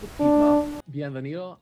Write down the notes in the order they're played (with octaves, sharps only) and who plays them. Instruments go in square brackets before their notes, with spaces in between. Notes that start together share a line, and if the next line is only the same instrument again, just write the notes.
[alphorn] D4